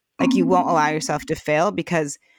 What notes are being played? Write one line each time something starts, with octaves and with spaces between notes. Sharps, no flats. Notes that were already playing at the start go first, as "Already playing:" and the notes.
A#3 C4 C#4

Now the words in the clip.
Like you won't allow yourself to fail because